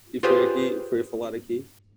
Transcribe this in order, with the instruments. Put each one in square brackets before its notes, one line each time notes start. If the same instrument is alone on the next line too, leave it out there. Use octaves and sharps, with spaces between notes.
[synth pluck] F4 G4 G#4 B4 C5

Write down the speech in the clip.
E foi aqui, foi a falar aqui.